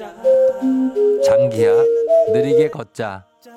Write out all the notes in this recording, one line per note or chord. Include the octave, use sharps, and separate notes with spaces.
C5
C4
G#4
C#5
A#4
E5
A4
A#4